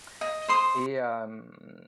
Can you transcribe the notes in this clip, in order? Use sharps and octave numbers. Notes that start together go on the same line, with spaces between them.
D#5
C5 C6 D#6